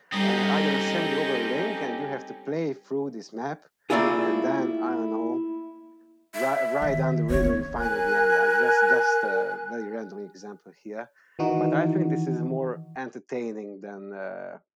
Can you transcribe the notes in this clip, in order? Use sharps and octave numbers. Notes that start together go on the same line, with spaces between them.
G3 C4 C#4 D#4 G4 A4 D#5 D#6
A3 A#3 D4 E4 F4 G#4
E5
D#3
B3 D4 C#5
A#4 G#5 F#6
D#3 E3 D#4 F#4